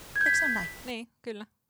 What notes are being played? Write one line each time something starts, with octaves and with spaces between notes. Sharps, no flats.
G#6
G6
B6